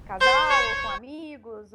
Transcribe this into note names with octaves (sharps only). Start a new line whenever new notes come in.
C5
C#5